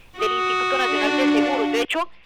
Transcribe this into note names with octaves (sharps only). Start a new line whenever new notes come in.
F#4 D#6
D4
F5